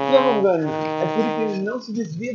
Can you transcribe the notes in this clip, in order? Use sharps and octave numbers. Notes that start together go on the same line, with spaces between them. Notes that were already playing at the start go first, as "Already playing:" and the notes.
Already playing: C#3
D#3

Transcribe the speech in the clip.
que é longânimo. É aquele que não se desvia